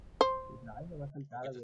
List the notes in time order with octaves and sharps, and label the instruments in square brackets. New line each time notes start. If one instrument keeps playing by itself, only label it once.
[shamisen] C5